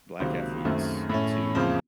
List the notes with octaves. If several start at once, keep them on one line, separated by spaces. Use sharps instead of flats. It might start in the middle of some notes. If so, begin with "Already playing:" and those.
C#2 C3 D#3 F#3 A#3 C5
F#2 D#3 A3 C4
A2 A3 C#4
F2 C#3 F3 A#3 C5